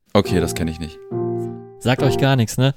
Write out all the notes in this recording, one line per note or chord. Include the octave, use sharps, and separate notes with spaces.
A#2 F3 A#3 G4
A#2 F3 A#3
A#2 F3 A#3 G4